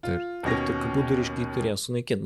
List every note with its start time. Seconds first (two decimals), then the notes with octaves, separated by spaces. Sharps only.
0.03 F4
0.43 D#2 B2 C#4 A#6